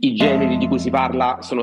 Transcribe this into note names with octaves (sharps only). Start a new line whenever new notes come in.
F2 G#3 A3 F5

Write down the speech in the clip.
i, generi di cui si parla sono